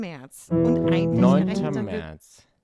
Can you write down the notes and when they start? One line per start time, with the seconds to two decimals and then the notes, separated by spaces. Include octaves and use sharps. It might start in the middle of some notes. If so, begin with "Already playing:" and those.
0.50 E2 B2 E3
0.84 E3
1.17 F#3
1.50 G3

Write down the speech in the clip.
März. Und eigentlich 9. errechnet er Ge- März.